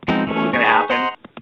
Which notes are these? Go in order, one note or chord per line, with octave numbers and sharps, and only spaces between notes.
F3 G#3 B3 C4 D#4
E3 A3 C#4
D#4 G#4 B4 C#6
C5 D#5 F#5 A#5 C6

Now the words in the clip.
what was gonna happen.